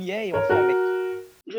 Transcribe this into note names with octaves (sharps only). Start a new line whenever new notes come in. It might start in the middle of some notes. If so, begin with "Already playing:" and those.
A#4 C#5
F#4 A#4